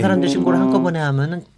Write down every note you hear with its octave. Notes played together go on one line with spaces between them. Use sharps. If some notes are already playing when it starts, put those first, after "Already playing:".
G2
C#3
C#3
F2
C3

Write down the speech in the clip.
사람들 신고를 한꺼번에 하면은